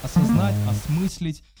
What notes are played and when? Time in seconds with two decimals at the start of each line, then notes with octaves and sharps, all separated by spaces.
0.16 F3
0.23 A3
0.29 A#3
0.35 G#2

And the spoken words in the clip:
Осознать, осмыслить,